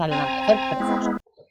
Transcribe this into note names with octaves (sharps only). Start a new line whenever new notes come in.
C4 G#5 A#5
G#3 B3 E4